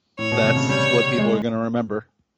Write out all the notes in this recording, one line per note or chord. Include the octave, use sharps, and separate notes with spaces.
A2 C#5
B2
C3
C#3
G3 C#5
G#3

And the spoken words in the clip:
that's what people are going to remember.